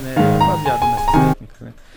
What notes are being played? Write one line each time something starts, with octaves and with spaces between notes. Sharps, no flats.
G#2 D#3 F5
A#5
G#5
G#5
G#5
A#5
C3 D#3 G#5